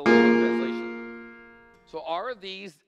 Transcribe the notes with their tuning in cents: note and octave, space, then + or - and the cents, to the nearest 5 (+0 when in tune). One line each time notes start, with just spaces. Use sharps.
A#3 +0 F4 +0 G#4 +0